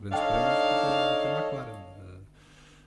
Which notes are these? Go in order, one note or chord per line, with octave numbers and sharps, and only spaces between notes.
D4 D#4 A4 C#5 D#5 F5